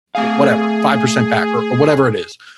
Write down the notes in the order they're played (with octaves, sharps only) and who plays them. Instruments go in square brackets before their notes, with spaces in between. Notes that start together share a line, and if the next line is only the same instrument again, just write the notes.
[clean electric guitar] A3 F5 [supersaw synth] G#4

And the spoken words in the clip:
whatever five percent back or, or, whatever it is,